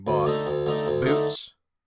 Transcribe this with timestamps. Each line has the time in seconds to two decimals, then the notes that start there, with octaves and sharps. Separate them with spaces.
0.07 D2
0.26 D3 A3 D#4
0.47 D2
0.66 D3 A3 D#4
0.86 D2
1.05 D3 A3 D#4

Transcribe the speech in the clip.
bought boots